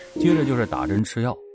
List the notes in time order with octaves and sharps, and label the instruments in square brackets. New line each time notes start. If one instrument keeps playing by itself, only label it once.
[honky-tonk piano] D#4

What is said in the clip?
接着就是打针吃药。